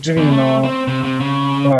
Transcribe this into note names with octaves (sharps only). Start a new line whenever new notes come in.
E2
A3
C4
C3
C3
C#3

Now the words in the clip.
drzwi, no